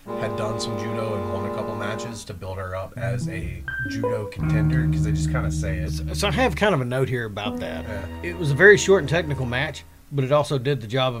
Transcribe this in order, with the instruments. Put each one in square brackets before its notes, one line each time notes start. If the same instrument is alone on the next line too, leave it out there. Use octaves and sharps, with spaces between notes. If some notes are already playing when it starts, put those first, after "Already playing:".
[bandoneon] A#2 G3 G#3
[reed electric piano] B2
E3
C2
G6
C#4
B4
[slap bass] D2 D#3
[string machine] E2 A#5 [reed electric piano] B3